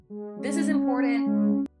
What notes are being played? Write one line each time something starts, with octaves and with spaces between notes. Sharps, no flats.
G#3
C#4
C#4
C#4
G#3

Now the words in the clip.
this is important